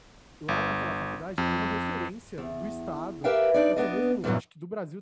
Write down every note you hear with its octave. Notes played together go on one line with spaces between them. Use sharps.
G1
F2
E2
G4 A#4 B4 E5 F5 G5
D4 D#4 D5
B3 D4 D#5
E2 G2 A#2 D#3 E3 F#3